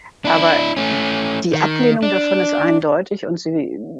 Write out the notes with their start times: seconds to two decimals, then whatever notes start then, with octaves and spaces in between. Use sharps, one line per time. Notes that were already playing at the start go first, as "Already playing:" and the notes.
0.25 D4 E4
0.77 A3 C#4
1.54 D#3
2.03 D4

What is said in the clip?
Aber die Ablehnung davon ist eindeutig und sie,